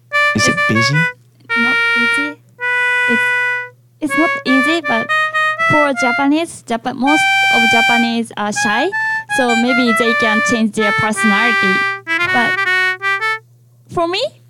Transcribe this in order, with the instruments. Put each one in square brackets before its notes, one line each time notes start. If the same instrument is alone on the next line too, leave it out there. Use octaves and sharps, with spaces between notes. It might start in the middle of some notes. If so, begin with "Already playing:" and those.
[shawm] D5
D5
D5
C#5
B4
A#4
B4
C#5
D5
D5
D#5
D#5
E5
F5
G5
G#5
A5
G#5
G5
F5
E5
D5
A4
G4
E4
F4
F#4
G4
F#4
G4
A4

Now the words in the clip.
Is It's- it busy? Not busy. It's it's not easy, but for Japanese, Japan, most of Japanese are shy, so maybe they can change their personality. Wow. But for me,